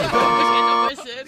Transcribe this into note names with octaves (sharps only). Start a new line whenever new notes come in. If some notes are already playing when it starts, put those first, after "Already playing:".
A#3 F4 D5 C#6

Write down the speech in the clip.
Que no puede ser.